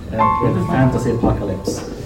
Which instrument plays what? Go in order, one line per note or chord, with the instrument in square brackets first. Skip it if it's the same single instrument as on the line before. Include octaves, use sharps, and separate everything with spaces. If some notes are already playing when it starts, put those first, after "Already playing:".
[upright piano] A5 C6 C#6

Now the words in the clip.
Uh, where the fantasy apocalypse